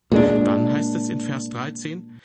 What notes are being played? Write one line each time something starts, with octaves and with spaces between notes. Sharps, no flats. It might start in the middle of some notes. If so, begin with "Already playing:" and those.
A#2 G#3 A3 D4